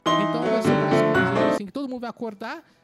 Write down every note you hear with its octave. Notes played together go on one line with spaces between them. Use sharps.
E3 D#4 C6 G7
F#3 A3
D3 D#3 F#3 G3
D3 F3 A3
B1 F#2 F#3 F#4 F#6
A3 C4 D4 D#4